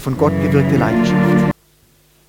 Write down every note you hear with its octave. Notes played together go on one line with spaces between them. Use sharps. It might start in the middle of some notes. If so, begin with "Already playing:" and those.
F#2 C#3 E3
D3 F#3 A#3 D4 F4